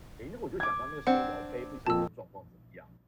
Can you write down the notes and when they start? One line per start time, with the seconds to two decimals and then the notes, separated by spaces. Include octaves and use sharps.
0.60 D6 G#6
1.07 C4 D4 F#5
1.87 F2 A#2 A5 E6